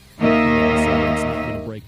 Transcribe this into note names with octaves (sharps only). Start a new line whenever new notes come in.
D#2 D#3 A#3 D#5 E5